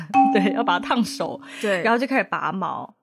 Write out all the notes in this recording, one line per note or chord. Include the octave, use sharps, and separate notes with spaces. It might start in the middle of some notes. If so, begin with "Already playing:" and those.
C#4 G5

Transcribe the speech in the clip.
对，要把它烫熟，对，然后就开始拔毛。